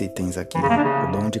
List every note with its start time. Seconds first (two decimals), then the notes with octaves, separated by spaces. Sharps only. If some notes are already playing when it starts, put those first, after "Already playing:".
0.54 E3
0.62 C#3
0.69 A#3
0.77 D4
0.84 C#3